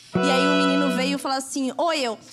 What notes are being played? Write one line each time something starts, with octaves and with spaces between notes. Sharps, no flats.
F#3 B4 E5